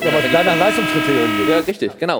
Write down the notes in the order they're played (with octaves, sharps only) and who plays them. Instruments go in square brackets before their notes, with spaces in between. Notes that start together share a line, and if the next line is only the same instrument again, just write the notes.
[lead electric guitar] D#4 E5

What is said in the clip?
Ja, was unabhängig da nach Leistungskriterien geht. Ja, richtig, genau.